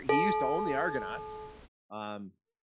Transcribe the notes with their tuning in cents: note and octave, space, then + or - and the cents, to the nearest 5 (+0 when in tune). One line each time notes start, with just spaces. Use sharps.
A4 -40